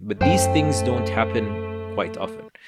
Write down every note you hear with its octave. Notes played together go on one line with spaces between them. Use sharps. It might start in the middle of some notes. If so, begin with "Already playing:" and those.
F#2 A3 C5 G5